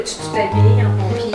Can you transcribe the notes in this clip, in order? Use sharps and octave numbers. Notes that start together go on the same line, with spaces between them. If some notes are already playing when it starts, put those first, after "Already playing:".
D#3
A5
G#2
A#3